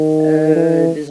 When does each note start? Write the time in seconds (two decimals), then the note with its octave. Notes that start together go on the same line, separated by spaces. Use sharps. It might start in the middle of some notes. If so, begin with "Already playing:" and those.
Already playing: D#3
0.56 E3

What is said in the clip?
Euh, les